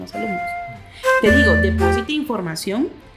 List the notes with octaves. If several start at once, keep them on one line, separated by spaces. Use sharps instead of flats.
F5
C5
E2 A3 D5
G4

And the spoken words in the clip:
los alumnos. Te digo, deposita información